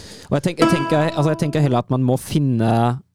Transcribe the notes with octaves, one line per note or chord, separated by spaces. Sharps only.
E4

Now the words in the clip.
Og jeg tenker, jeg, tenker, altså jeg tenker, heller at man må finne